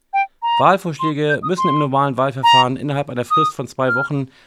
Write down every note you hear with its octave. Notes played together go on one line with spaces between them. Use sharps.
G5
A#5
C6
G6
D#6
C6
A#5
D#6
F6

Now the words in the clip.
Wahlvorschläge müssen im normalen Wahlverfahren innerhalb einer Frist von zwei Wochen